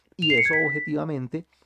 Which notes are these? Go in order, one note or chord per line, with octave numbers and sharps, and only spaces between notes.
F7
C7
C#7
G#6
B6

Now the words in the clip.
Y eso objetivamente